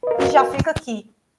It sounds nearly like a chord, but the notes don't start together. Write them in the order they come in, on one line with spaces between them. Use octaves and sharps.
B4 D#5 A#4 F5 F#4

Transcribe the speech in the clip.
e já fica aqui.